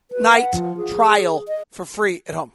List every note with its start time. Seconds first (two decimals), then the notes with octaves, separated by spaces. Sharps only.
0.11 B4
0.32 F#5
0.52 F3
0.77 G#4
1.48 D#5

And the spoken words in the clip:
night trial for free at home.